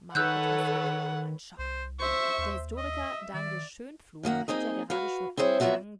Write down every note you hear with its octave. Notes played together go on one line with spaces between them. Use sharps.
D#3 A4 B4 C#5 F#5 E6 F#6 G6
C2 C5
C5 E5 C#6
D#2
D#5 E5
D#3 D5
F#2 D#3 A#3 F#5
A#3 C4 D#4 G#4 D#5
F#4 B4 F5
C4 E4 G#4 C5 C#5
F3 F#3 B3 F4 F#4 E5